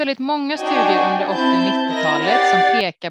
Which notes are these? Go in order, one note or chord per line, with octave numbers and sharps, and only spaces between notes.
D4 D#4 F#4 D#5 G5 G#5
C4 E4 A5 G6
E4 A#4 D#5 A#6
G4 D5 F#5 A6 C7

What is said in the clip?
väldigt många studier under 80 och 90-talet som pekar